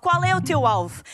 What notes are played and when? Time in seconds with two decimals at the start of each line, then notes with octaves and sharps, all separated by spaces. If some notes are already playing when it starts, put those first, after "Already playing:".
0.13 C#3
0.23 A2
0.33 F3
0.44 C4
0.54 A2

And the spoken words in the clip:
Qual é o teu alvo?